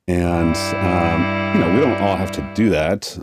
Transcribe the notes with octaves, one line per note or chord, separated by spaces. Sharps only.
G2 G3 E4